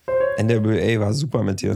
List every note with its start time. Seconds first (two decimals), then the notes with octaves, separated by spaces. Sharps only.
0.08 C5
0.20 C#5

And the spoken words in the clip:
NWA war super mit dir.